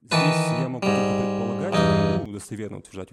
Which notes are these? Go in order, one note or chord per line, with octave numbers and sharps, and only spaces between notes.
D#3 E3 A4 B4
G#2 G3
E2 G2 D#4